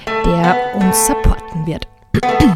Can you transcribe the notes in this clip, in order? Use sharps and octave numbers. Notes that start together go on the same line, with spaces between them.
A3
B3
A3
B3
A3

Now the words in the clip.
der uns supporten wird.